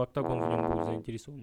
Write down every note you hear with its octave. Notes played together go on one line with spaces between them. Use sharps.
E2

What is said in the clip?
октагон в нем будет заинтересован